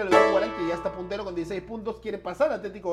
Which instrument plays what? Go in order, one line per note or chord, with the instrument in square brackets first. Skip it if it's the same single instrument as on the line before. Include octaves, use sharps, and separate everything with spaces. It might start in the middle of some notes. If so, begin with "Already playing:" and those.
[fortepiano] E4 A4 C#5 D5 E5